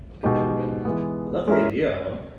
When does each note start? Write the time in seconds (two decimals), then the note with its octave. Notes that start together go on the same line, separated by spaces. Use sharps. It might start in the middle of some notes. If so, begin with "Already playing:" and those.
0.23 B2 G#3 D#4 G4
0.85 E3 G#3 B3
1.48 G#3 C#4 E4 A#4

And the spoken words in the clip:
I've never been one. I love the idea of them.